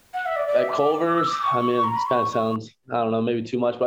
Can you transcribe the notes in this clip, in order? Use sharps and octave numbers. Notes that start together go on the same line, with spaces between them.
F#5
E5
D5
D5
E5
D6
E6
D6
D6
C#6
A#5
B5
C#6